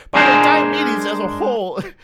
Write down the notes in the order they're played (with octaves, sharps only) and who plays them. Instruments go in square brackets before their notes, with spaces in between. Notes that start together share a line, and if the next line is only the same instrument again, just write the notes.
[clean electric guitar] G#3 D4 G#4 A#4 C5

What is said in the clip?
By the way, Diomedes as a whole,